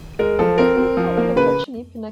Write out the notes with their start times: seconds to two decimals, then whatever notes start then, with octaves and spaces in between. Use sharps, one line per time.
0.19 G#3 A#4
0.39 F3 A4
0.58 C4 A#4
0.77 C4
0.97 F3
1.17 A#3
1.36 C#3 B4